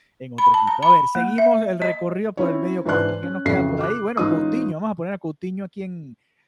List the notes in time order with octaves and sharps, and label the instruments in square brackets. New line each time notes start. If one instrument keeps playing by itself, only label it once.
[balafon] B5
A5
A#5
B5
A#3
E5
D#5
[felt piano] C4 C#4 E4 C#5
G#2 E3 D4 D5 C6 F#6
C#4
A1 F2 A2 C#3 F#3 C7
D6 F#6
A1 G#3 D#4 F4 D#6